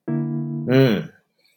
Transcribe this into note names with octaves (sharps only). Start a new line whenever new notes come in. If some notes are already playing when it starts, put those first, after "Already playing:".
D3 A#3 E4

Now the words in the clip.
うん。